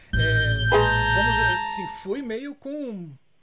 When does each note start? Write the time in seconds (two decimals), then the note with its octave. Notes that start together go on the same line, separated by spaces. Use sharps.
0.13 A1 A#2 G6
0.72 G#3 G#4 B4 A5 A#5